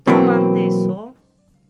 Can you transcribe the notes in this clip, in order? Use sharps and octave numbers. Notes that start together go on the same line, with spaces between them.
B2 E3 F#3 A#3 C4